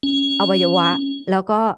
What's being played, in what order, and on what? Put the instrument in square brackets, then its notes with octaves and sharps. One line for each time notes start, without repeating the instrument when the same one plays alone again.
[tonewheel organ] C#4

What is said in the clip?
อวัยวะแล้วก็